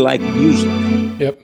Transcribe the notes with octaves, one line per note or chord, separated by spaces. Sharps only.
F#2 A3 B3 A4 D6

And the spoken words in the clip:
like music. Yep.